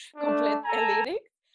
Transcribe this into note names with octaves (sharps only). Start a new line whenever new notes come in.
A3 D4
A4 G#5 A#5